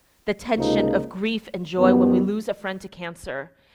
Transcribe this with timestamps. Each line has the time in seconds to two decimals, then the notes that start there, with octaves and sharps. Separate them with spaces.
0.56 C#2 C3 F3 A#3 D#4
1.77 F#2 D#3 G3 B3